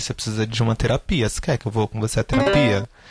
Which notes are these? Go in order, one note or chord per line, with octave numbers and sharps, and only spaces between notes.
C4
C#4
G3
B3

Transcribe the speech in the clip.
Você precisa de uma terapia. Você quer que eu vou com você à terapia?